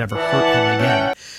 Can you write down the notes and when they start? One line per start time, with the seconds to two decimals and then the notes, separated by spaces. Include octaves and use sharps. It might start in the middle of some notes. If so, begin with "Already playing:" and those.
0.15 E3 D5 E5 F#5 A5
0.79 C#4 E5 G5